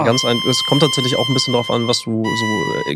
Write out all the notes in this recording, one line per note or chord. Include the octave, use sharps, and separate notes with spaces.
C6
B5